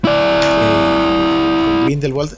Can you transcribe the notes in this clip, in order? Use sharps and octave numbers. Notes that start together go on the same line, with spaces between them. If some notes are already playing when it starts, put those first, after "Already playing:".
E4 D5